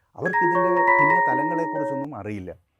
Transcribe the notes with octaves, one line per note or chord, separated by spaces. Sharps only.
G#4 G#6
A#5 A#6
F4
C#5 C#6
F4
A#5 A#6
C#5 B5 B6
B5 B6
G#4 A#5 A#6
D#4
D#4
C#5